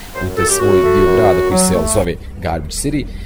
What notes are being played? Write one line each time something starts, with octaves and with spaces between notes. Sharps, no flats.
F#2 C5
F#2 A4
G4
F#2 F#4
A3
F#2
F#2
F#3
A3